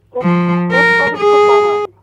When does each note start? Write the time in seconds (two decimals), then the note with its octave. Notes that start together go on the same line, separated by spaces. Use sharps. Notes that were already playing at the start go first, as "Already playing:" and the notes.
0.22 F3
0.71 A#4
1.18 G#4